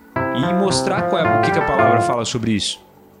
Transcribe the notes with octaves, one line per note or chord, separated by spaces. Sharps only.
C3 E4
F3
C3
F3
A2 F4
G4
G3
A4
A2 F4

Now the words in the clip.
E mostrar é, o que, que a palavra fala sobre isso.